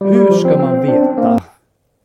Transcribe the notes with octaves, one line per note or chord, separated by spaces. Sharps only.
G3
G3
F3
C4
C4
C4
D4
C4
A#3